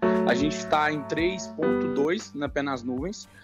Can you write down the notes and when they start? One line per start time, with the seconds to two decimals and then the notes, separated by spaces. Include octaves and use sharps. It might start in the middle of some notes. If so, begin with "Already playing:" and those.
0.02 F#3 A3
1.62 G3 B3